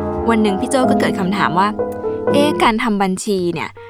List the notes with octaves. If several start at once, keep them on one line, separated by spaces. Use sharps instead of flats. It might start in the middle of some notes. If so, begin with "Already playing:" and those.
Already playing: F2 D3 G#3
F#5
G#2 G#3 B3 F5
B4
A4
G#2 F3 A3 B4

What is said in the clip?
วันหนึ่งพี่โจก็เกิดคำถามว่าเอ๊ะการทำบัญชีเนี่ย